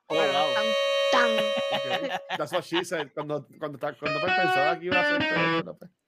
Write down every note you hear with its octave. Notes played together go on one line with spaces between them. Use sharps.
C#5 D#5
D#5
F#4
D4
D#4
E3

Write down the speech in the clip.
Oh, pero no wow. Tan. Ok. That's what she said. Cuando, cuando, cuando pues, pensaba que iba a ser peor, pero pues.